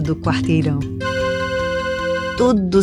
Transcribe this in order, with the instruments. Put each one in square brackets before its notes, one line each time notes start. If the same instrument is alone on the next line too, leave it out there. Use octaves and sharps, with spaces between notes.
[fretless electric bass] G#2 C4
[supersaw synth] C5 F#6